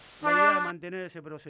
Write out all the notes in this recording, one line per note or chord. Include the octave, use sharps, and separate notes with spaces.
D4